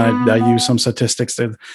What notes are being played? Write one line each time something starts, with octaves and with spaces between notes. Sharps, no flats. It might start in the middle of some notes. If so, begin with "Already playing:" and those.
Already playing: B3
F#5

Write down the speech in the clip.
I, I use some statistics to